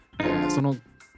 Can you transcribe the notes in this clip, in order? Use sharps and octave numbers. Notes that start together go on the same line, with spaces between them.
D#4
D3 F3 G#3 F4